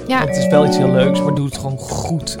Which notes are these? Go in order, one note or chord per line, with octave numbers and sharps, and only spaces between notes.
C#5
F#3 D5
E5
A3 D4 F#4 F#5
G5
F#3 D5
D5
A3 D4 C#5
B5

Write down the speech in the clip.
Ja. Want het is wel iets heel leuks, maar doe het gewoon goed.